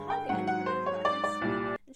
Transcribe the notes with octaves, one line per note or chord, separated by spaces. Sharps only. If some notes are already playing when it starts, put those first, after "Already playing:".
Already playing: G2 D3 G#3
G5
G#2 D#3 F#3 F#5
F#5
C5
C#5
D5
D5
C2 A#2 G3